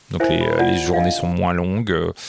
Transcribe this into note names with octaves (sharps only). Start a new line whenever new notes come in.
E4 A#4 C5 E5 G5 G#5
B5
F4 D5 F#5 A5
D4 D#5 F5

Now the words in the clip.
Donc les, les journées sont moins longues, euh,